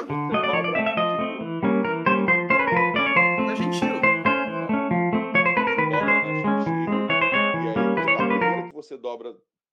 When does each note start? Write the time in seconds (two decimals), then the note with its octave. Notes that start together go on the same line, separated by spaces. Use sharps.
0.10 D3
0.32 F#3 A3 D#5
0.44 D5
0.53 F3 C#5
0.64 D5
0.75 A3 C4 E5
0.86 E5
0.97 F3 D#5
1.19 A3 C4
1.41 E3
1.63 G3 A#3 C#4
1.85 E3 A#4
2.06 G3 A#3 C#4 C5
2.28 F3 C5
2.50 A3 C#4 C5
2.59 B4
2.68 A#4
2.72 F3 B4
2.94 A3 C#4 D5
3.06 C#5
3.16 F3 C5
3.38 A3 C4
3.60 F3
3.82 A3 C4
4.03 E3 C5
4.25 A3 C#4 C5
4.47 E3
4.69 A3 C#4
4.91 F3
5.13 A3 C4
5.35 F3 C#5
5.46 C5
5.57 A3 C4 B4
5.67 A#4
5.78 D#3 B4
5.93 B4
6.00 G#3 C#4
6.08 C5
6.22 D#3
6.44 G#3 C#4
6.66 E3
6.87 G#3 C4
7.09 E3 C#5
7.21 C5
7.32 G#3 C4 C#5
7.54 E3
7.76 G3 A#3 C#4
7.97 E3 B4
8.08 C#5
8.19 G3 A#3 C#4 C5
8.30 B4
8.41 F3 A#4